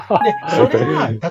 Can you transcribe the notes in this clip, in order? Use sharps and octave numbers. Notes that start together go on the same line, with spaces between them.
G#5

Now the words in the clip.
で、それは、